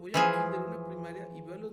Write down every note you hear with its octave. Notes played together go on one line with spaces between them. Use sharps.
E3 F3 G#4